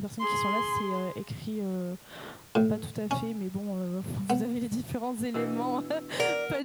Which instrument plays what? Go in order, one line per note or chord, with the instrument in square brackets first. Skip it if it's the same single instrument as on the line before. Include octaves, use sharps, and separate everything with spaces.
[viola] G#4 C6
[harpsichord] A2
C#4
B3
[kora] B2 E3 [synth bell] D4 E6
[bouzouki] A#4 [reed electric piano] D5 [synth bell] F#5